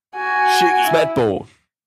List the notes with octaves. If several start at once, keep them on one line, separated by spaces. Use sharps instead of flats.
F#4 G#5
E4